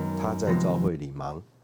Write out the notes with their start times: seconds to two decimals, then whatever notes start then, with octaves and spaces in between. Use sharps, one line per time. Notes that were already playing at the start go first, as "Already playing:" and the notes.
Already playing: F#2 D#3 G#3 B3
0.47 C3 F3 G#3 B3 A#6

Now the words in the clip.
他在教会里忙，